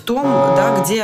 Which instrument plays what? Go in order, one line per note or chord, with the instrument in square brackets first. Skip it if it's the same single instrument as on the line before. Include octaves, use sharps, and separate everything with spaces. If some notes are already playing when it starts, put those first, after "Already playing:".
[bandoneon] C#3 F#3